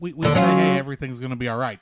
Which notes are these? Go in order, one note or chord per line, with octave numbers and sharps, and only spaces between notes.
D#2 D3
F#3 C#4 F4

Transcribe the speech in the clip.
We, we say, hey, everything's going to be all right.